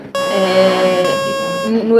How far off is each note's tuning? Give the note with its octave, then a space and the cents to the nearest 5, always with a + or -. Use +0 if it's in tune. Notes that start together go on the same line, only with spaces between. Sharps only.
C#5 +0
C#5 -30